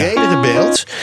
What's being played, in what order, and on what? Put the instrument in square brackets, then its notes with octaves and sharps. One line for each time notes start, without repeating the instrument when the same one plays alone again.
[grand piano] C#4 [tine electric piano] F4
[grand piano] D#4 [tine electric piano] F4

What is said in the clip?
Het bredere beeld